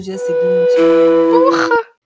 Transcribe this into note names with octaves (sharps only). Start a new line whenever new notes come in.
B4
E4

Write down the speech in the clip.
dia seguinte. Porra!